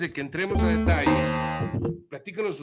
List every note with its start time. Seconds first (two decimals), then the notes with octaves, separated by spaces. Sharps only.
0.55 D#2 A3 G5
0.86 E2 B3 D4
1.06 D#2 D#4 C5 C7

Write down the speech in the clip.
de que entremos a detalle, platíquenos